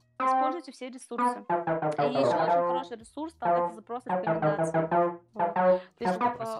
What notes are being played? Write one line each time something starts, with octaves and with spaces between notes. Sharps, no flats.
C4
B3
F3
E3
D#3
D3
C#3
B2
F3
E3
F3
F3
F#3
E3
D#3
E3
E3
F3
F3
F#3
F#3
B3